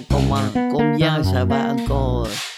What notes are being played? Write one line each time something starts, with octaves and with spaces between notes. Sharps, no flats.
C2
G#2
B3
A#3
D#3
F#2
A#3
A#1